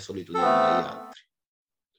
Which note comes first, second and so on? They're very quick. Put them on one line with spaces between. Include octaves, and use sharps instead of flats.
A4 C4 B3 A3